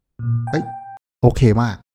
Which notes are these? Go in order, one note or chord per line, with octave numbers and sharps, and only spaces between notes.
A#2
G5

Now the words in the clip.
เอ้ยโอเคมาก